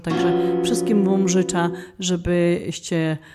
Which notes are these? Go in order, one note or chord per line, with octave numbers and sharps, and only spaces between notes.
F3 F#3 B3 C#4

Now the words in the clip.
Także wszystkim wam życzę, żebyście